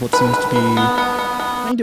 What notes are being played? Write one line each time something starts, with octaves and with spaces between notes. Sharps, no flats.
B4
B4
B4
B3
B3
B3
B3